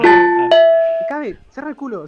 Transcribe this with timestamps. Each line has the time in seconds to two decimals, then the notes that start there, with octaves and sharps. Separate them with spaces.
0.04 F4 A5 A6
0.52 E5